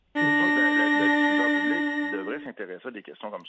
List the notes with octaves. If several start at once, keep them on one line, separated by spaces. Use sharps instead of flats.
D4 A#6